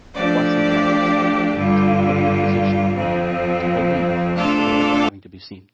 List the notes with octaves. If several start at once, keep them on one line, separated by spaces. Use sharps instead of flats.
F3 A3 D4 G4 D5
G2 D3 G3 F4
F2 F3 C4
C3 A3 D4 F4 A4